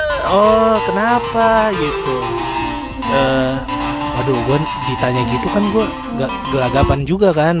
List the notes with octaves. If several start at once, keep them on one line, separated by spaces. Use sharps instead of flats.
D3
A#2
A2 A#4
A2
A#2
C3
E3
G3
F3 A4
F3
E3 G4
D3 G4
C3 F4
A#2 E4
C3
A#2
D4
C4
C4
A2 A#3
C4
C4
C4
A2 D4
A#2
C3
D3
C3
A#2
G2
G2
A2
A2 C4
G2 C4
A#3
A2
D4
A#2
C3 E4
D3 D4
C4
A#3
G3 C4
F3
C4
G3
A3 F4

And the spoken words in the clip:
Oh kenapa? Gitu. Eh waduh gue ditanya gitu kan gue gak gelagapan juga kan.